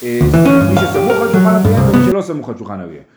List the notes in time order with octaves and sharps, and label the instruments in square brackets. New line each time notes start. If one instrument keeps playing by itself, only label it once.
[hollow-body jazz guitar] D2
E3
C#4
G2
F5
G4
A#4
F#3
G2
C2
B3